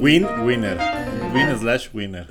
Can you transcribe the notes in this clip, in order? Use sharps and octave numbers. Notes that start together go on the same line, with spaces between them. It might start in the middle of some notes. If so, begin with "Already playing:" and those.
A#3 D#5
A#3
C4
C4
D#4 F5
D4
C4
F3
F3 A#5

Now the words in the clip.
Win, winner. Eh, Win la- slash winner.